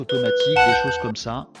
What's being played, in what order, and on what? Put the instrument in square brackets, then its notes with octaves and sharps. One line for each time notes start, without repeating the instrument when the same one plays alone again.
[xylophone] B4
B4
B4
[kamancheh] F#5 [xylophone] A5
[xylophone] G6
G6